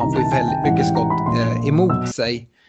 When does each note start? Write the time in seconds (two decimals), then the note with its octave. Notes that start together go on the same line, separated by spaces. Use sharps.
0.01 C2 C3 D#3 A#5
0.16 A5
0.32 G#5
0.48 G5
0.64 A1 G#2 E3 G3 F#5
0.80 G5
0.95 A#5
1.10 B5
1.26 A#1 A#2 F3 C6
1.89 B2 F#3 E6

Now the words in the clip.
Han får ju väldigt mycket skott emot sig.